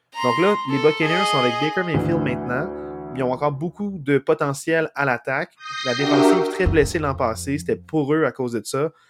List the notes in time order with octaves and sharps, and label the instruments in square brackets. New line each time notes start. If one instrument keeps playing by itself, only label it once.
[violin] A#5 C6
A4
G#4 D#5
[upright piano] D2 [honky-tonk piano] E3
[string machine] D#6 G6 A#6 C7
D4 F#4 G4 A#4 E5 G5
[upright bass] F2